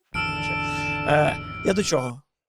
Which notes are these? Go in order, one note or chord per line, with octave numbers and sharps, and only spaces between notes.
G#1 E2 D3 A5 E6 F6 D7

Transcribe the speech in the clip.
Ще. Е, я до чого?